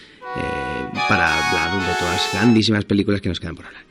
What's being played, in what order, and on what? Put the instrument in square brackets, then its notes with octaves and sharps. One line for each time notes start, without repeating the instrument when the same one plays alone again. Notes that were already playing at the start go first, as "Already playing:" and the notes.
[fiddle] F#4 [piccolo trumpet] B4
[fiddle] F#4 [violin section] D5 G#5 D#6 [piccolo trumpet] F#5
[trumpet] G#5 [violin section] A#5 C#6 D#6
[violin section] F#4 G#4 [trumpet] A4 [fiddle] E5
[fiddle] E6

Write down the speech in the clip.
eh, para hablar de todas las grandísimas películas que nos quedan por hablar.